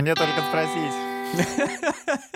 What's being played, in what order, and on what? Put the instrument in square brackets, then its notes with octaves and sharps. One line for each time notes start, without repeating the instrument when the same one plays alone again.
[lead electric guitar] B3 G4